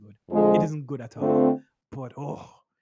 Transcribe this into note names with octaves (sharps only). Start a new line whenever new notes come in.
F2 D3 F3 G#3
D3 A3 C4 F4